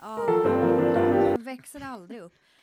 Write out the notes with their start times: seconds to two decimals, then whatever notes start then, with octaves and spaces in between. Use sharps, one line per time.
0.17 A#4
0.28 F3 A4
0.44 G2 C4
0.62 F3 A#3
0.79 F3 D4
0.95 G2 F4
1.12 G4